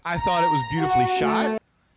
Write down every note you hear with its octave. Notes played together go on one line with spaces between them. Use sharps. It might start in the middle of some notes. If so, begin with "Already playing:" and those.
A#5
F#4
A3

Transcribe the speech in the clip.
I thought it was beautifully shot.